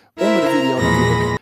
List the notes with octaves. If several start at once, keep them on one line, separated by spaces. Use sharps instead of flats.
E4 A#4 C5 E5
A#5
E2 A#2 F3 G#3 B5 A#6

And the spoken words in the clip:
onder de video natuurlijk.